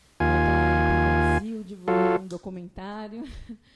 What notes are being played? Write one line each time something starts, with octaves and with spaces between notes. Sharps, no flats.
D#2 F4 G#5
F#3 F4 A4